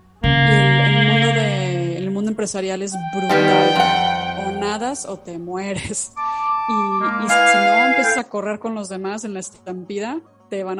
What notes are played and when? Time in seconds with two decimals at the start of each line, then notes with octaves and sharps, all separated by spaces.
0.24 C#3 A#3
2.94 G5
3.29 D#3 G3 B3
3.76 F2 F#5
6.17 A5 D6
7.00 G#3 A#3
7.29 E4 B4 F5 G#5
8.04 A4 G5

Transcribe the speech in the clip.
Y el, el mundo de, el mundo empresarial es brutal. O nadas o te mueres. Y, y, si no empiezas a correr con los demás en la estampida, te van